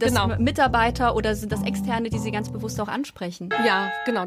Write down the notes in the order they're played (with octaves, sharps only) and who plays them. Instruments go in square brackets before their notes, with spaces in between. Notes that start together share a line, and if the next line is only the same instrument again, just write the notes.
[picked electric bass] F#1 G#2
B1 E2
E2 D3 G3
E2 B2 D3 F#3
[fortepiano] A4 F5 G#5 [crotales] G#6